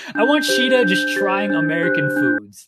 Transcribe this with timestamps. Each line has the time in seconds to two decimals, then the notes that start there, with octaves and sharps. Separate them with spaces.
0.15 D4 G6
0.48 G4 C5 G6
0.82 D4 G6
1.16 G4 C5 A6
1.50 D4 G6
1.83 G4 C5 F#6
2.16 D4 G6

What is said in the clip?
I want Shida just trying American foods.